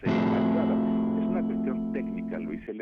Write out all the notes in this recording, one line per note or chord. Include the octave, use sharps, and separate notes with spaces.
F3 A3 C4 E4 F#4 G#4